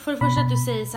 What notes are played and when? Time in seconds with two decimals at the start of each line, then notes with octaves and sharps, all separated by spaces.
0.21 B2 B5
0.37 B2 B5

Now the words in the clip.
för det första att du säger så